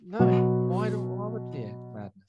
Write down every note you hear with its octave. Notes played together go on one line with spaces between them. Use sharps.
B2 F#3 B3 F#4